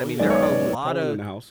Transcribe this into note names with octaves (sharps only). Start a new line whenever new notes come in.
F#2 D#3 G#3 B3 D5
C#5
D5